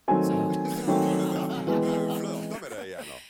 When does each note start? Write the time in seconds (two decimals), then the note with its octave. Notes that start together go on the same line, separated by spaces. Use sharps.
0.08 D#3 F#3 A3 C4 G#5
0.87 D#3 F#3 A3 C4 G5
1.67 E3 G#3 B3